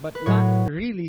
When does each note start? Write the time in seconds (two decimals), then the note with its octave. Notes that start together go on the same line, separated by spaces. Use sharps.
0.15 B4
0.26 A2 F#3 C#5